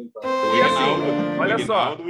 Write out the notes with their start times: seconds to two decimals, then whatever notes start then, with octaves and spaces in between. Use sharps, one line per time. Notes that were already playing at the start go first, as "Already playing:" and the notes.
0.24 C4 C5
0.43 A3
0.61 F3
0.81 D3
1.00 A#3 D4
1.19 F3
1.37 C3